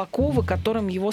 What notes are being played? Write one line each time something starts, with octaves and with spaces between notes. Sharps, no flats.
E2
C#3
F2